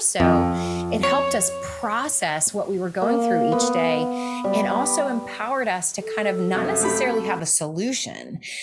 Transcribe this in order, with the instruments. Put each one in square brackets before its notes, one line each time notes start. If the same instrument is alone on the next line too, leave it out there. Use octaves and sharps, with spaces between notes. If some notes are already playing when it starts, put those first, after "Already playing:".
[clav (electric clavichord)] F2
C#5
[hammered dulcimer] A#3
B3
G3
[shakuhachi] A4
[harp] F#2 C3 F3
A3 G4 B5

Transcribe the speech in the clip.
so, it helped us process what we were going through each day and also empowered us to kind of not necessarily have a solution,